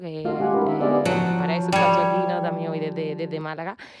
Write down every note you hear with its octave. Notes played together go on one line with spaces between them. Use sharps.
A3 F4 F#4 A4 D#5 F5
G#3 C#4 G4 F#5 G#5
D#4 F4 A#4 B4
D4 E5
B3 G4 G#4 D5 D#5 F5
F3 F#3
G3 C#5